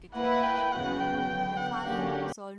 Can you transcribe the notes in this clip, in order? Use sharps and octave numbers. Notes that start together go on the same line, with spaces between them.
A#3 E4 B4 F#5
G5
E2 C#3 F#3 B3 F#4 F#5
G5
D3 F#3 B3
F#5
D3 F#3 A#3 C#4 G4